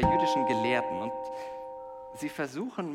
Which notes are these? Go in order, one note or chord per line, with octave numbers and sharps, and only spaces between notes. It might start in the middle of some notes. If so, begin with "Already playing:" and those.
D#4 C5 G5 A#5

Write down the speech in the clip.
jüdischen Gelehrten, und sie versuchen